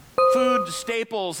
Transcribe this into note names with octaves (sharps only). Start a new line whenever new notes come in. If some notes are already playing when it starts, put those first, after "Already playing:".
C5 D#6